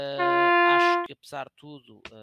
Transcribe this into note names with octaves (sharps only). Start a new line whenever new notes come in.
F4